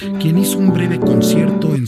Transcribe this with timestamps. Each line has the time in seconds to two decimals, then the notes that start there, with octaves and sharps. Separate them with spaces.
0.01 G3
0.35 B3 D4
0.68 B2
1.02 F#3 A3 D4
1.35 G3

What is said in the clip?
quien hizo un breve concierto en